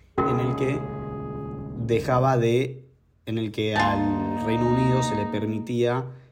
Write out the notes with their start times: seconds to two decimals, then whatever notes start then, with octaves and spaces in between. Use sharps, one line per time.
0.18 D#1 C#2 C#4 F#4 G#4 A#4
3.76 D2 A#3 D#4 F4 A5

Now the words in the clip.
en el que dejaba de, en el que al Reino Unido se le permitía